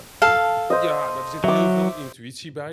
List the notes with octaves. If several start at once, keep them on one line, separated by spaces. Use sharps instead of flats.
A4 F5
C5 D#5
F#3 E5 D6